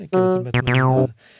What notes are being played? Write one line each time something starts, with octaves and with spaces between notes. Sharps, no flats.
F#3
B2
B2
C3
G2